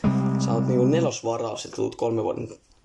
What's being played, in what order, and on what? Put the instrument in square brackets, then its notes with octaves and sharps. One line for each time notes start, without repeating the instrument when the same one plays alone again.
[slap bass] C3 G3 G#3